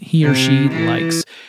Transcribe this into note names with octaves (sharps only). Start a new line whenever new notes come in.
C3
E3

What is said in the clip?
he or she likes.